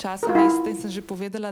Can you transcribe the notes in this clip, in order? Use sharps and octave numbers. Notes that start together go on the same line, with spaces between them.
A#4
F4
E4